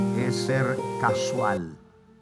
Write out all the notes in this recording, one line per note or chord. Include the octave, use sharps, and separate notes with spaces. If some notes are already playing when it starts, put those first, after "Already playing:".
Already playing: A#2 G3
F4
C5
A#4
C5
C5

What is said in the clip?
es ser casual,